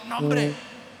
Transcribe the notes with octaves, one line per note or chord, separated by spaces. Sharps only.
D3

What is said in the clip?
No, hombre.